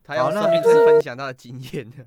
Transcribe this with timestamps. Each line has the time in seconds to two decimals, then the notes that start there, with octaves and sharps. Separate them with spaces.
0.15 D#5
0.43 E5
0.64 A#4